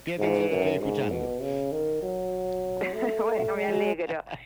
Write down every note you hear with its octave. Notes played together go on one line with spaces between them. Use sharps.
G#2
F#2
G#2
B2
C#3
D#3
F#3
A3
G#3